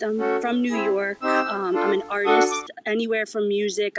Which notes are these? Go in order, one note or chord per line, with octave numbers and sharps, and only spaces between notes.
A3 C#4 F#4 A4
C4 E4 G#4
C4 D#4 G4 E6
D4 F4 A4
D4 F#4 A4 D#6
D6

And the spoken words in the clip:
I'm from New York. Um, I'm an artist, anywhere from music.